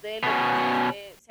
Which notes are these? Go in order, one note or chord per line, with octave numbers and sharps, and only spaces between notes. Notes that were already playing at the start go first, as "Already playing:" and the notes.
B2 C#4